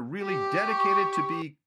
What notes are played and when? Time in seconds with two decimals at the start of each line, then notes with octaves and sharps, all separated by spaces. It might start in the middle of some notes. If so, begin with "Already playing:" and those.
0.23 G4
0.66 C#6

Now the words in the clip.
really dedicated to be